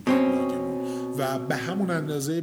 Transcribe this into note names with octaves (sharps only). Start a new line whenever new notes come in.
B2 C4 C#4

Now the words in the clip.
وبلاگمون. و به همون اندازه